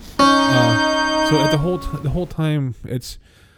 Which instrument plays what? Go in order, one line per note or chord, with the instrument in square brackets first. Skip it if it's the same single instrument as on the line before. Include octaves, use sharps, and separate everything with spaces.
[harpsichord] C#4 [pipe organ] D#4 G6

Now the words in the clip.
Uh, so at the whole t- the whole time, it's